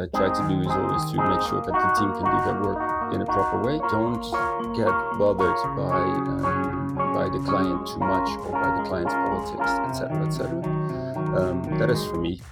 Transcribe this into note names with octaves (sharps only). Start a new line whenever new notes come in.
G#3 C4 D#4 G#4
D#3
G#3 C4 D#4 G#4
D#3
G#3 C4 D#4 G#4
A#3
D#4 F#4
A#3
D#4 F#4
A#3
D#4 F#4
A#3
D#4 F#4
A#3
F4 A#4 C#5
A#3
F4 A#4 C#5
A#3
F4 A#4 C#5
A#3
F4 A#4 C#5
C#3
F#3 C#4 G#4 C#5
C#3
F#3 C#4 G#4 C#5
C#3
F#3 C#4 G#4 C#5
C#3
F#3 C#4 G#4 C#5
G#3
C#4 F4 A#4
G#3
C#4 F4 A#4
G#3
C#4 F4 A#4
G#3
C#4 F4 A#4
C3
D#3 F#3
C3
D#3 F#3
C3
D#3 F#3
C3
D#3 F#3
G#3